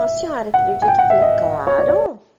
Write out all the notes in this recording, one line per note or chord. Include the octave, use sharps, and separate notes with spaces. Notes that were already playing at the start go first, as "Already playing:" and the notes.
Already playing: E5
F#5
G#5
G5
F#5
E5
D#5
C#5
D5
D5